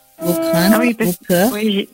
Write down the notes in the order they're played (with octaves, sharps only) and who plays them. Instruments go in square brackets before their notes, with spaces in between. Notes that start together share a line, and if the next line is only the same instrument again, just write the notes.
[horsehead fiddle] E4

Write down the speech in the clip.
vos craintes, ah vos peurs